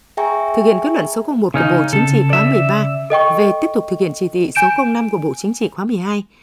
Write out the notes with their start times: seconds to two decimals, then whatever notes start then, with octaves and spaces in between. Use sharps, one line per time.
0.17 G#4 E5 G5 G#5 A#5 C#6
1.54 C#3 C#4 D#4
1.93 C#3 C#4 A4
2.30 D5 E5
3.10 A4 D#5 G5 C#6
4.55 G#5 G6 D7 E7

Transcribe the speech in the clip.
Thực hiện kết luận số 01 của Bộ Chính trị khóa 13 về tiếp tục thực hiện chỉ thị số 05 của Bộ Chính trị khóa 12